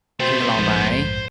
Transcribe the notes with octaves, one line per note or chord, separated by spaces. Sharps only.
B2 A3 B3 C4 C5
A#1 F2 G#2